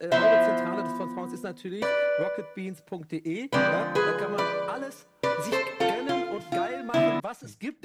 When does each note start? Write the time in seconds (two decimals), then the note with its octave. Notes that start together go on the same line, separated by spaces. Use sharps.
0.12 F3 B3 E4 C5 E5
1.82 B4 D5
3.52 D3 F3 G#3 C4 B4 D5
3.95 G#4 B4
4.38 B4 D5
5.23 B4 D5
5.52 A4 C5
5.80 F4 A4
6.09 F4
6.52 F4
6.94 D3 G#3 B3 D4 E4